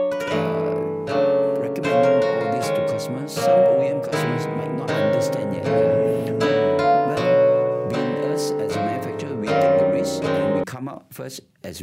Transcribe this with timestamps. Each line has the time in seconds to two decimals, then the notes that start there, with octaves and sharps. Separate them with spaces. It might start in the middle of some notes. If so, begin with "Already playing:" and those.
Already playing: F#3 D4 C#5
0.11 B4
0.20 A#4
0.27 G2 E3 A3 B4
1.07 C#3 F#3 A3 D4
1.83 C#3 F3 A3 C#4 C5
2.03 A#4
2.22 F#4
2.41 F4
2.60 D#3 G#3 C#4
3.36 B2 F#3 A#3
4.12 D#3 G#3 B3 E4
4.88 C3 D#3 G#3 C#4 D#4
5.64 F2 C#3 E3 A3
6.40 D3 F#3 B3 D#4 E4
6.79 F4
7.17 B2 F#3 B3 F#4
7.93 D3 G3 C4 D#4
8.70 G#2 F3 A3 C4 D#4
9.46 F#2 D#3 G3 C4 D#4 F4
10.22 F#2 D#3 G#3 C4 D#4